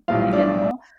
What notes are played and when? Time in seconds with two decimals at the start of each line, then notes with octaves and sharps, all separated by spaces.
0.08 B1 A2 G3 F4 F5
0.33 D4 D5